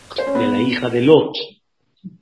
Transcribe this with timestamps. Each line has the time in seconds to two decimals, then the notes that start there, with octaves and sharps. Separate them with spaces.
0.18 C5
0.27 C#4
0.35 B3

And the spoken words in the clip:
de la hija de Lot,